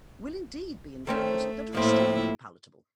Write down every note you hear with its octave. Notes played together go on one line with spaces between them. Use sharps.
D#3 A3 C4 C#4
A2 F3 A#3 C4 E4